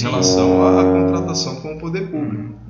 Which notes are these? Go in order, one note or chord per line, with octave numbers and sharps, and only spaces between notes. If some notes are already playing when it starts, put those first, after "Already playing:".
F#2